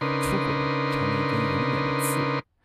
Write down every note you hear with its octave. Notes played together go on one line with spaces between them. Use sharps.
C#3 D4 D#4 A#4 B4 C6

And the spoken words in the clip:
出轨成了一根永远的刺。